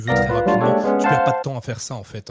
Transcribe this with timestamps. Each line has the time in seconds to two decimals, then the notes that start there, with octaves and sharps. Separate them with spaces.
0.07 C2 B3 A#4 D5 F5 A#6
0.29 F4 B4
0.46 F#3 G3 A3 D4 F4 F#4
0.61 G#3 A#3 D4 G4 A4 C#5
0.84 G#3 B3 C#4
1.04 C5 F5 F#5 A5